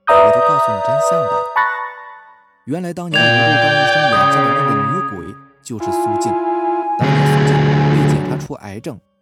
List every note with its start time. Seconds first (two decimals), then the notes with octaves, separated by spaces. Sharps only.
0.07 B4 D5 E5 A#5 D#6 G6
1.56 A5 B5 C#6 F#6 A6 A#6
3.14 A#2 D5 G5 G#6 F7
4.13 C#3 D#6
5.80 E4 F4 G#5
7.01 D2 D3 F#3 G#4